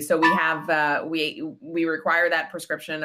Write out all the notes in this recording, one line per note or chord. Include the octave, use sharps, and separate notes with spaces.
A#5 B5 C#6 D6 A6